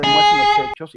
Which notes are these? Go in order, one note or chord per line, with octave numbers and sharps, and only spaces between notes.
G#4